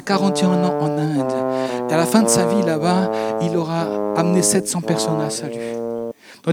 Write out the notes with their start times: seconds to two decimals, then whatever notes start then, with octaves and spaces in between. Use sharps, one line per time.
0.12 D3
1.16 C3
1.68 B2
2.21 A#2
2.74 A2
3.79 G#2
4.83 A2
5.36 A#2